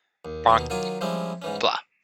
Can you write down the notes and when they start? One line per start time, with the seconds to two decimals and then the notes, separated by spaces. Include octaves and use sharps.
0.25 D#2
0.48 D#2 B2 D#3
0.70 D#3 F#3 F4 G#5 D6
1.01 F3 G3 G#3 C4 C#4 E4
1.42 G#2 E3 C#4